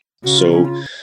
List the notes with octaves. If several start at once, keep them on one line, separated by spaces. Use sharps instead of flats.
C#3 F#4
F4
C#4
F4